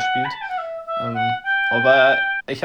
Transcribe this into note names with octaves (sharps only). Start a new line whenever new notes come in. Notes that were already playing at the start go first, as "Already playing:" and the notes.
Already playing: F#5
B5
A5
G5
F#5
E5
E5
F#5
G5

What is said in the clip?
spielt. Ähm, aber ich